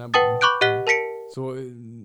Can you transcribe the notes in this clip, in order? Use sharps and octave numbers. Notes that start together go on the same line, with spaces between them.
B4 F#5 G5 A5 D#6 A6
B5 C#6 D6 F#6 G6 D7
G4 D#5 F#5 F#6 B6 G7
A#4 A5 A#6 B6 C#7 D7